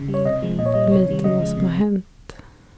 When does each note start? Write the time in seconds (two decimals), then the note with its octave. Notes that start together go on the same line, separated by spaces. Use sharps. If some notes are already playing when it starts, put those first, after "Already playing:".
Already playing: C#3
0.09 G3
0.14 C#5
0.25 C3 D#5
0.42 F3 G#3
0.59 A#2 D#5
0.66 C#5
0.74 G3 D#5
0.92 C3 C#5
1.08 D#3 G3
1.24 C#3 D#5
1.41 F3 G#3
1.57 C3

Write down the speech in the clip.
Och lite vad som har hänt.